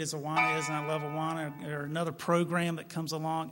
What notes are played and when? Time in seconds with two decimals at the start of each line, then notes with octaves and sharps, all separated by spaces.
0.36 F#5 A5 B5 D#6 C#7 D7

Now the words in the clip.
as Awana is, and I love Awana, or another program that comes along.